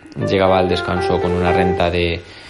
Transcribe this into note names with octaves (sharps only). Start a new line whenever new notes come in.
D5
G4
F4
G4
A4
G4